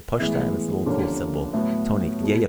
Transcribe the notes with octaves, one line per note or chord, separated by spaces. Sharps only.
A2 E3 G#3 B3 E4
D#2 D3 F3 A#3 C#4
A2 F#3 B3
B2 G#3